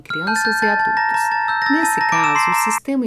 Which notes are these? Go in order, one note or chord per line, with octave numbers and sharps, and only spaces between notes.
F6
A5 G6
A6
G6
A5 A6
A5
A#5 A#6
A#5
A#5 A6
E6 G6
A#6
E6 A6
A5
A5 A#5 A#6
D6 D7
A5
E6 E7
A#5 C6 C7
A#5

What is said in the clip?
crianças e adultos. Nesse caso, o sistema